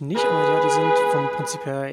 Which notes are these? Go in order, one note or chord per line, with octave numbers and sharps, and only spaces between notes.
G#4 B4